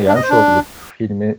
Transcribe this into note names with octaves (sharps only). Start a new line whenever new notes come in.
D4
D#5
C5
D4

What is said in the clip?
gelmiş olduk. Filmi